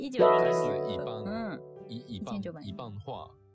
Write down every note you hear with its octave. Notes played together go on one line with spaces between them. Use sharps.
F#4 A4 B4 C#5 D#5 E5